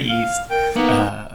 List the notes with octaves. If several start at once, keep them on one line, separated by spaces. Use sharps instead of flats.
F5
A#4 G5
A#3 B3 D#4